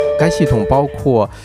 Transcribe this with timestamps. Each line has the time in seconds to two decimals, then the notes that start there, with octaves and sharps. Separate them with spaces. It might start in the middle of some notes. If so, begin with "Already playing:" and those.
Already playing: A4 D5
0.20 A4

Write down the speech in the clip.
该系统包括